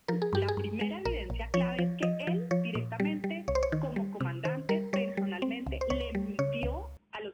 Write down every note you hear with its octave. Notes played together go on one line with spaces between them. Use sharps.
F3 A#4
G#4
G2 G4
G#4
G2
G#3
A#1 A#4
A#1
F3 C#5
F3
F3 D#5
F3
F3 C#5
A#2
G3
G3
C2 C#5
C5
C#5
D#3
G3
C3
D#3 C5
G3 A#4
G3 C#5
G3
C4
C#2
C5
C#2 C#5
G3
C#3 C#5
C#2